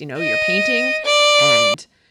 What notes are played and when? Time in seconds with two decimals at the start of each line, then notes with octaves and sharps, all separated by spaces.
0.19 D#5
1.05 D5